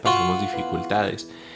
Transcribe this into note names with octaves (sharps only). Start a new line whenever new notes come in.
F4 F#4